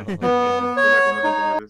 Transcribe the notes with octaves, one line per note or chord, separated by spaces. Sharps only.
B3
C#5
D#4